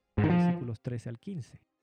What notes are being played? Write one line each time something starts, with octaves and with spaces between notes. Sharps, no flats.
G#2
D#3
F3